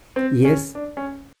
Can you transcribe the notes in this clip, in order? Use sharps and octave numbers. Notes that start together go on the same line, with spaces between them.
C4
C#4
D4
C#4